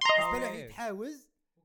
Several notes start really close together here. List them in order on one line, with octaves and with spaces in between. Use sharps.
C6 A#5 D#5